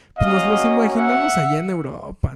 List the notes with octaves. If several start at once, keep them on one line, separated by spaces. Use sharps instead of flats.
A#3 C#4 F#4 D#5 F5
E5 F#5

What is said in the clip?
pues nos los imaginamos allá en Europa,